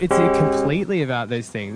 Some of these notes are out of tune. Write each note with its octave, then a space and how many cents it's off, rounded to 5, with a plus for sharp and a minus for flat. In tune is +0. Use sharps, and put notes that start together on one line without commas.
G#3 -25 C#4 -45 G4 -35